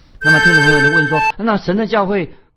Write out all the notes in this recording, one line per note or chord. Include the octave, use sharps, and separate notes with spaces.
A4 G6
A5